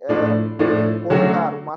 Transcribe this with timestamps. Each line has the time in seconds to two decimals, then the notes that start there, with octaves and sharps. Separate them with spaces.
0.09 A2 F3 A3 D4
0.59 A2 F3 A3 D4
1.10 D3 F#3 A3 C#4 F#4